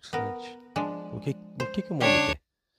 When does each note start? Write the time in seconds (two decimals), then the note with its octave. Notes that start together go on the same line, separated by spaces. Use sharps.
0.13 B3 A#4
0.76 F3 G#3 D4
1.60 C5
2.00 C#3 G3 D4 G4 C#5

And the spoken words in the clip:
distante. Porque o que, que o mundo quer?